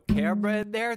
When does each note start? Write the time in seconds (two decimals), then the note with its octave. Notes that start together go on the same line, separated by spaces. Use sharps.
0.09 G#3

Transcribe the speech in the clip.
camera in there.